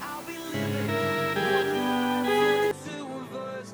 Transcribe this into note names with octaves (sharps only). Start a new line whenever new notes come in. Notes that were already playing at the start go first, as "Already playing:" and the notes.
G#2 C#3
E4 A#4
G3 G4 G#4
B3 G5
G#4 B4 G#5